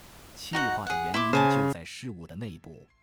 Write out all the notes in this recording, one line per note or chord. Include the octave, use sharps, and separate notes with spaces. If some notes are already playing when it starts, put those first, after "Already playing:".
D#4 F#4 F#5
G#4 F#5
E4 C6 D6
C#3 C5 G#5 A5